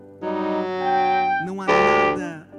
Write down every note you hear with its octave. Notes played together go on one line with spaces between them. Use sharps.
F#3 G3 D#4
G5
D2 D4 G4